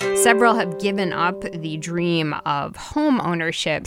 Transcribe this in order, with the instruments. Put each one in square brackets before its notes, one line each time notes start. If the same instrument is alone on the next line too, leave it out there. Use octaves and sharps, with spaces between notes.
[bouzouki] G3 C5